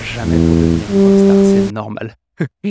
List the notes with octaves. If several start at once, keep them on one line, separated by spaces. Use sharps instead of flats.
E2
G3